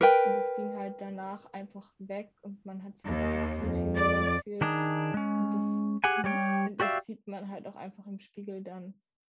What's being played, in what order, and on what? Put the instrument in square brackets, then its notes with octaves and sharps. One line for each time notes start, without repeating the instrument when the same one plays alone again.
[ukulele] A#4 B4 G5
[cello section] D#2
[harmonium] F2
[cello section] D5
[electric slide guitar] D#3 D4 D#4 G#4
G#3 C#4
G4 G#4 F#5 G#5
G3 G4 C#5 G5
F#4 G4 D5 E5 F5